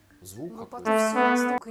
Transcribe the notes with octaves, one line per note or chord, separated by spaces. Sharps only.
A3
B3